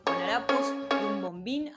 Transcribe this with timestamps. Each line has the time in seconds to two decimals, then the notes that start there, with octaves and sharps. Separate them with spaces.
0.07 C#4 C#5
0.49 C#4 C#5
0.91 C#4 C#5